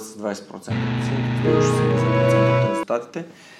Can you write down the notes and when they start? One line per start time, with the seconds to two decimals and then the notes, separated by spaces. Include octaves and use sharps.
0.71 B2 A3
1.42 D#3 G#4
1.91 E4 B4 C#5